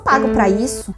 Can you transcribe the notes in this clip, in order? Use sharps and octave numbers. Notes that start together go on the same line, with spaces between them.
A3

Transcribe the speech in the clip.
pago para isso.